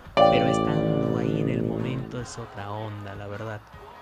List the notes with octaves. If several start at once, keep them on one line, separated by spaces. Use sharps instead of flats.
A1 C#5 D5 F5 G5